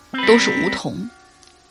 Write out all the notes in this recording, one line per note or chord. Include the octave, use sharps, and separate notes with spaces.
G3 C4 A#4 B4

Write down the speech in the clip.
都是梧桐，